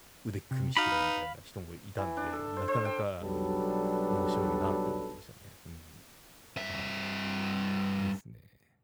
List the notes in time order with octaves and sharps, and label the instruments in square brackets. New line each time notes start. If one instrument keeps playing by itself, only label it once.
[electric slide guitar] C3
[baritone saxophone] D#4 [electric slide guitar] F#4 [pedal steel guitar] F5 B5
[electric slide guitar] B4
[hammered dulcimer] E3
D4
A4
C5
C5
G5
[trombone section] B1 F#3 G3 D4 A4 B4
[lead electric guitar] G2 E5